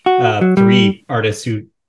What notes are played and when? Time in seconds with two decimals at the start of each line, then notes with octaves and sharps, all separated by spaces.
0.06 F#4
0.41 F#3
0.57 G3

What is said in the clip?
uh, three artists who,